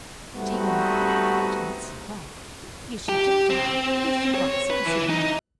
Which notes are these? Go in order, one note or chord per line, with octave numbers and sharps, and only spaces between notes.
G3 A3 B3 C4 D#4 F#4
G4
C4
C#5
B4
E3
D#4